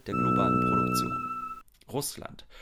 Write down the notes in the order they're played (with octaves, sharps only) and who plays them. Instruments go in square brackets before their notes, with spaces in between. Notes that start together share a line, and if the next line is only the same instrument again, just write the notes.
[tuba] B1 [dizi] E6